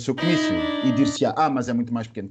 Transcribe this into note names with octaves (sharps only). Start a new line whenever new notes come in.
D#4 E4
D4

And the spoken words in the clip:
seu comício. E dir-se, ah, mas é muito mais pequeno.